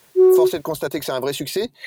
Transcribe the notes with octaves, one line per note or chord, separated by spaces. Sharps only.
F#4